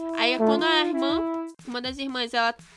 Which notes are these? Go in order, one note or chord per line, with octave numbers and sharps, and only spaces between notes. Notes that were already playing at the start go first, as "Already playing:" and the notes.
Already playing: E4
A3 F4
E4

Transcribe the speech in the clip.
Aí é quando a irmã, uma das irmãs, ela